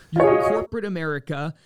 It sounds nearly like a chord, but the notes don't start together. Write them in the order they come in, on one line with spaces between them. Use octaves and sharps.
F4 C#5 G#4 D#5 F#4